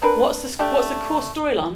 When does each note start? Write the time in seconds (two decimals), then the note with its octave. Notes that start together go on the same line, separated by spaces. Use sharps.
0.02 C4 D4 A#4 B4
0.59 A3 D4 G4